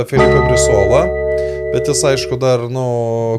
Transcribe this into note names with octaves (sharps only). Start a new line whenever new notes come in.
C#2 F#4 A4 D#5 B6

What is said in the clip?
Felipe Brisola. Bet jis, aišku, dar, nu,